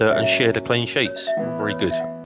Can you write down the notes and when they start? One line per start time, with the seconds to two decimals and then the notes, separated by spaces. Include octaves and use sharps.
0.10 F#3 A#3 C#4 E5
0.21 E5
0.31 D#5
1.05 C#5
1.16 D#5
1.27 E5
1.37 E3 B3 E4 F#5
1.60 B4
1.69 C#5
1.81 D#5
1.91 E5
2.00 F#5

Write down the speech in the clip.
uh, and share the clean sheets. All very good.